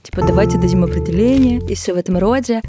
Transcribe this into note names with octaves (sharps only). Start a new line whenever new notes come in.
D2 C3 F3 A4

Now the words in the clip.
Типа, давайте дадим определение и все в этом роде.